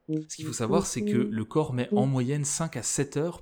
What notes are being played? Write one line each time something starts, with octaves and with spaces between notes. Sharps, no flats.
D#3
D#3
G3
G#3
G#3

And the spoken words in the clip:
Ce qu'il faut savoir, c'est que le corps met en moyenne 5 à 7 heures